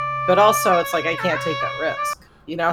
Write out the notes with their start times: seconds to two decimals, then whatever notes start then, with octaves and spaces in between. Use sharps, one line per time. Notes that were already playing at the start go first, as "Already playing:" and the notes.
Already playing: D5
0.73 C#5
0.83 C#5
0.94 C#5
1.04 C#5
1.19 A4
1.35 C#5
1.61 D5
1.66 C#5
1.98 D5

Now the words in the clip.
But also, it's like I can't take that risk, you know.